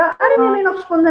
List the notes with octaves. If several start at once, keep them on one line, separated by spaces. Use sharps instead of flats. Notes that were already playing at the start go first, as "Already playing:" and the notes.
C5
C#5
C4